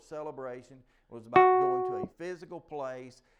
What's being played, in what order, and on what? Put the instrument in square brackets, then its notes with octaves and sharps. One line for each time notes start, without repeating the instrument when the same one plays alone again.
[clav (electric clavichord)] F#4